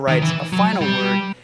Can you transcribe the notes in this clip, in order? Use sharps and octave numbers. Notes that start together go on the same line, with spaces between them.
D#3
E3
F#3
G3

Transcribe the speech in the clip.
writes, a final word